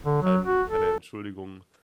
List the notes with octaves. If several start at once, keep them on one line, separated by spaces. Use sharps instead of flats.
D3
F#3
F#4
A4